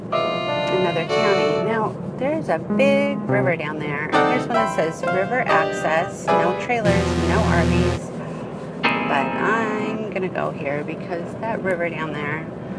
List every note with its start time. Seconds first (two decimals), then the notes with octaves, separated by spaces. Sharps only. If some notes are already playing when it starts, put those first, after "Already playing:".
0.12 E2 F4 D#5 E5 D6
0.47 D4
1.09 A3 F#4 A4 D5
2.70 G#3
3.29 C3
4.12 C4 D#4 A4 D5 F#5
4.54 E5 G5 B5 C6
5.03 C5 F5
5.49 D4 G4 D5 D#5
6.28 G3 G#4 B4 D5 E5 G#5
6.85 E2 B2 F3
8.84 G3 A#3 C4 D#4 E4 G#4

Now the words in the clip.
another county. Now, there's a big river down there. Here's one that says river access, no trailers, no RVs but I'm gonna go here because that river down there